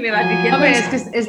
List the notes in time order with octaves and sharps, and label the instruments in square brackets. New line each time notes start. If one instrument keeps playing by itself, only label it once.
[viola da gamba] F3 F#3 [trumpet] G#5